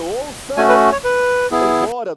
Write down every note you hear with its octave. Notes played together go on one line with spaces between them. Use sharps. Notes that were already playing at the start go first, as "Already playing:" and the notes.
A3 C#4 F#4 G#5
B4
C#5
B4
B3 E4 G#4